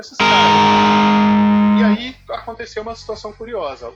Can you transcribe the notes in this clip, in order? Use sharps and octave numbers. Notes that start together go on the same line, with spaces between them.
G#3 A#4